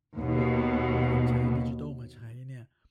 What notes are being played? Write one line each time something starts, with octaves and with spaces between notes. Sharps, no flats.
D#2 B2